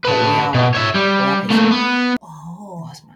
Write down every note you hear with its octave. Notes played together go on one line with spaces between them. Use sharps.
B4 A5
B2
C#5 E5
G3
A3 A#3
B3